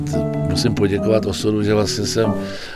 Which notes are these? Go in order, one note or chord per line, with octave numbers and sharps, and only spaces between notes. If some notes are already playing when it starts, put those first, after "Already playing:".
Already playing: D3
A3 E5
D3 E5
E2
E2
G3 D#5
A#3
E2
E2
B2
E2
G2 D5